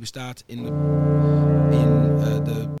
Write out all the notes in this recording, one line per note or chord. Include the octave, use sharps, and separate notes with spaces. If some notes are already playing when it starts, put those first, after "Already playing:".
F2 D3